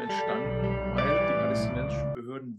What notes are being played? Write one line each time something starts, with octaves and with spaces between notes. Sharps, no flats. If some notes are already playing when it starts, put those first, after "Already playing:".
Already playing: A4
G3
G3
B1
G3
B1
G3 D5
E3
A2
B1
C#2
C#2